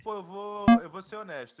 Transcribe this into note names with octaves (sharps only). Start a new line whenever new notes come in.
A#3